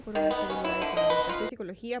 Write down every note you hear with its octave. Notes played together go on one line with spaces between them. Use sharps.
D#3
B3
C#4
E4
D3
D#5
B4
F4